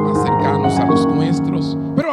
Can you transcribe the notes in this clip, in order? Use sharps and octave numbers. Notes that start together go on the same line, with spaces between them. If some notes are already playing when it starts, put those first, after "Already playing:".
Already playing: G#2 D#3 G#3 C6
G#2
A#5
D#3 G#3 A#5
F#2 F#5
G#5
D#3 A#3 C#6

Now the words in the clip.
más cercanos a los nuestros. Pero